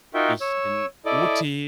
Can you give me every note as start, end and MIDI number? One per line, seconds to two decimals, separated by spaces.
0.14 0.32 63
0.14 0.32 65
0.14 0.32 66
0.14 0.32 70
0.14 0.32 76
0.14 0.32 79
0.41 0.86 73
0.41 0.86 88
1.06 1.40 64
1.06 1.40 69
1.06 1.40 74
1.06 1.40 75
1.06 1.40 86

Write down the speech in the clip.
Ich bin OT